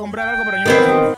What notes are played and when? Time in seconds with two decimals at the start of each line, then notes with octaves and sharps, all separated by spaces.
0.18 G5
0.66 D#3 B3 C4